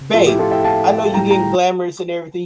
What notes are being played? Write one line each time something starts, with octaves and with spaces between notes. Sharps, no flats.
A2 F3 F4 A4
E4 G4
F4 A4
E5 G5
F5 A5
A2 G3 G5 A#5
G5 A#5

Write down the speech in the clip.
Babe, I know you're getting glamorous and everything.